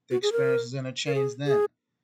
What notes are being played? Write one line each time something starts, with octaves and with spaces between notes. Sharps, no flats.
F#4
G#4
A#4
A#4
G#4
G#4